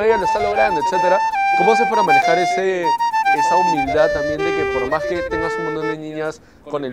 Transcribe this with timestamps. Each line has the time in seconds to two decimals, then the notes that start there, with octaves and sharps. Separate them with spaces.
0.09 A#5
0.23 A5
0.38 F5
0.54 G5
0.69 A5
0.80 A#5
0.93 A5
1.32 A5
1.35 G5
1.93 A#5
2.08 G5
2.23 F5
2.84 A#5
2.99 A#5
3.12 A5
3.24 G5
3.37 A5
3.76 G5
3.86 F5
3.96 D5
4.37 G4
4.90 D#5
4.98 D5
5.14 C5
5.30 A4
5.80 A4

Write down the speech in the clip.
Ella lo está logrando, etcétera. ¿Cómo haces para manejar ese, esa humildad también de que por más que tengas un montón de niñas con el